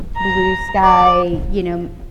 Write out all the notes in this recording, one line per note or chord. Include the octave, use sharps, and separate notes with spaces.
A#5
D5